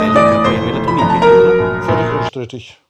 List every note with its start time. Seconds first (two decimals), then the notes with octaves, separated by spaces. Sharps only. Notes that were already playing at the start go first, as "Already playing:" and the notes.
Already playing: G1 G2 A3 D#5 D#6
0.14 E3 D5 D6
0.44 F1 C5 C6
0.73 F1
0.88 B5
0.98 F2 A#5
1.10 A5
1.22 A#4 A#5
1.31 F#3
1.59 A#1
1.88 A#1